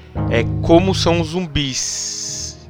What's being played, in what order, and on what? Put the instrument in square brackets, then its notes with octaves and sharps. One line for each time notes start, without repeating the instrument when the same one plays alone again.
[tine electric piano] D2 G#2 D#3